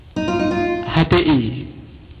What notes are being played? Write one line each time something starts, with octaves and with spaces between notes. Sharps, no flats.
D#4
F4
D#4
F4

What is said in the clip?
HDI,